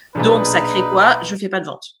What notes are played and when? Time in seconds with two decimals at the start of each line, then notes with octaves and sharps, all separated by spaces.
0.15 B1 A#2 D4 D#4 G#4 B4 D5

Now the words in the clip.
Donc, ça crée quoi? Je fais pas de vente.